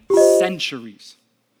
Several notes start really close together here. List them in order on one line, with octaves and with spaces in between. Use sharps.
G4 F4 D#5 C5